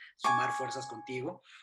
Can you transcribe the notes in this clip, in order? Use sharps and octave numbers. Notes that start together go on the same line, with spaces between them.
G#5 C#6 D6